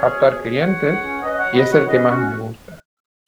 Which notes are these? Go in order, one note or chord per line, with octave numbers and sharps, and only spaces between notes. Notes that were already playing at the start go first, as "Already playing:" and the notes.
Already playing: C#4 G#4 C#5
B2
C#2
F#3 C#5 F#5
C#2
C#4
C#4 B4 D#5
D#5
C#5 F#5
F#3
B4 D#5
F#3
C#5 F#5
C#4 B4 D#5
F#2 C#4 F#4